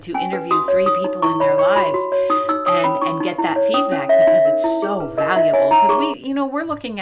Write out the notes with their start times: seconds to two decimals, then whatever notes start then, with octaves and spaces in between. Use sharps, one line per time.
0.14 C#4 G#5
0.33 B4
0.51 F#4 D#6
0.68 C#5
0.86 D#4 D#6
1.04 D#4
1.22 E4 C#6
1.40 C#5 B5
1.58 C#5 C#6
1.76 F#4 B5
1.94 F#4
2.12 C#5
2.30 D#4 D#6
2.49 D#4 E6
2.66 C#5 D#6
2.84 C#4 B5
3.02 D#4 C#6
3.20 D#4
3.38 E4
3.56 C#5
3.74 C#4 D#6
3.92 C#4
4.09 C#5 E5
4.22 E5
4.27 D#4
4.34 E5
4.45 A#4
4.64 E4
4.82 G#4
5.00 B4
5.18 A#4 D#5
5.36 D#4 E5
5.53 C#5 G#5
5.71 D#4 A#5
5.89 G#4 C#6